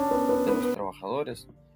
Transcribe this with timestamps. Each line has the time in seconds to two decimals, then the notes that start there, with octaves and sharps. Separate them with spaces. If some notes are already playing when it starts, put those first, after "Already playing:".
Already playing: C#4 D4
0.11 B3
0.29 B3
0.48 B3